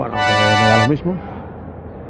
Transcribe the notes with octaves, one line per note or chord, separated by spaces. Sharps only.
D5 F#5 A5 B5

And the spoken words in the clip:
bueno, que me da lo mismo.